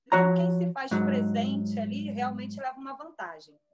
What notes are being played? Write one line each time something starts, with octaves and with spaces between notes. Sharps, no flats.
F3 F#4 C#5 A#5
G#2 F#3